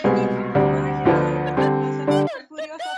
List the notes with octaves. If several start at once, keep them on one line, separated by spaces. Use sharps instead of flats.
C2 B2 G#3 B3
D2 C3 G3 D4
D2 D3 F3 B3 F4
D3 G3 C4
D3 G3 D4